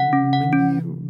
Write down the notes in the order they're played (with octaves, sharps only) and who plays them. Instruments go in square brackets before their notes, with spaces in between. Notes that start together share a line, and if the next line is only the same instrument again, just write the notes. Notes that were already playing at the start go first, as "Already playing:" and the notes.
Already playing: [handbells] F#5
C#4
F#5
C#4